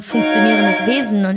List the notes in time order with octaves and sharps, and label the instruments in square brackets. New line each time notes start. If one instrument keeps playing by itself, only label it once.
[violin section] D#4 F#4 C#5 F5 G#6 D7